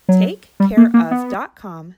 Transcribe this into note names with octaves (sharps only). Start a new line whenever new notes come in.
F#3
G3
A#3
A#3
B3